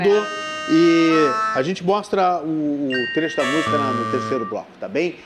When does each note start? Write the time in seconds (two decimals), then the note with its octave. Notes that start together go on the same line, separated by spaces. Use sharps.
0.09 D#4
1.11 A3 E6
2.90 G6 A#6 F7
3.40 C#5 D5 E5
3.67 A2 D6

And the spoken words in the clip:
galera. E a gente mostra o, o trecho da música na- no terceiro bloco, tá bem?